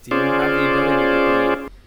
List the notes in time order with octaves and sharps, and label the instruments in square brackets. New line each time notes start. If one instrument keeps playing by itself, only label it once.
[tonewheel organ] C#4 F4 G#4 C5 D5